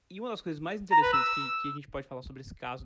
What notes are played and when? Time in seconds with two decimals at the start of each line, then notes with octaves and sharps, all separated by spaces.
0.91 A#5
1.02 B4
1.13 E6